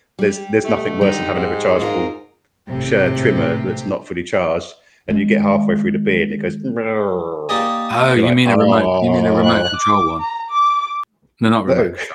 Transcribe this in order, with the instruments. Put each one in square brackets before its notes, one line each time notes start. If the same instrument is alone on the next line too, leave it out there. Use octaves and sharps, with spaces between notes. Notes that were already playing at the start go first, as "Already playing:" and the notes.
[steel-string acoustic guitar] G3 G4
[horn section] B2 A3
[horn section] D3 D#3 D#4 [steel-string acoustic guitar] F3 G3 G5
[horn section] G#2
[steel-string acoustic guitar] D#4 F4 A#4
[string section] G#1 A2 C3 G4
[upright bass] D#3 G#3
[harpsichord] A#3 D#4 G4 D5 D#5 G#5
[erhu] F#6
D6
A#5
D6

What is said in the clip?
there's there's nothing worse than having a rechargeable share trimmer that's not fully charged, and you get halfway through the beer and it goes. Oh, you like, mean a remote? Oh. You mean a remote control one? No, not remote.